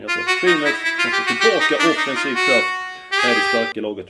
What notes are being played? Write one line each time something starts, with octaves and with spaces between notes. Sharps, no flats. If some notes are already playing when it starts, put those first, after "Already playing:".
F4
F#4
D#4
E4
E4
F4
G4
F#4
G4
D#4
D4
D#4
F4
F#4
G4
G#4
G4